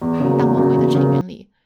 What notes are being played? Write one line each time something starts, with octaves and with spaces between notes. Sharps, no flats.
E2
C#3 F#3 A#3
E2
C#3 F#3 A#3
E2
C#3 F#3 A#3